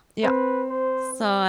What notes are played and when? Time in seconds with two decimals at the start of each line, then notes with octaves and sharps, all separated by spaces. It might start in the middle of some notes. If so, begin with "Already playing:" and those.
0.23 C4 B4
0.70 C5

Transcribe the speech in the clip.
Ja. Så